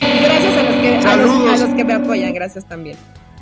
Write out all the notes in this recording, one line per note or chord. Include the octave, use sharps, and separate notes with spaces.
B3 C#4 D4